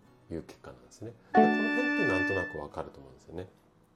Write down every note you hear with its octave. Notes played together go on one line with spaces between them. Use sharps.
A3 D4 F#4 F#5 A5